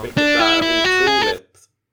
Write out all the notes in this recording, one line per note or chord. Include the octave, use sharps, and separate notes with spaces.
D4
E4
E4
F#4
G#4
A4